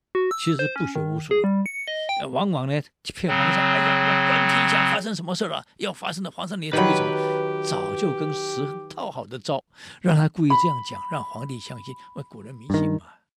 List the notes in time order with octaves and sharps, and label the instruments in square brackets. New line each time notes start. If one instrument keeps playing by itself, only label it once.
[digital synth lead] F#4
E6
C5
C#4
D#3
G#4
G3
C#7
D#5
G5
[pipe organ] C#3 F#3 C4
[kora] D#3 F#3 [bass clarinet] G4 [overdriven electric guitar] B4 B5
[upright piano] B5
[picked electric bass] G2 D#3